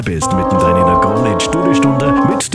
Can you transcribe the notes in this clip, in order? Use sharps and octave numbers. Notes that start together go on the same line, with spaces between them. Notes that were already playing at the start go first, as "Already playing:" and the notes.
C4
D#4
C#4
C4
A3
C4
C#4
D#4
C#4
D#4
C#4
C#4
C#4
A3
C#4
C#4
C4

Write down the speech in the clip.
bist. Mittendrin in der Kronhit Studiostunde mit